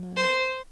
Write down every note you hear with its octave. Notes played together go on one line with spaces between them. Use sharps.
C5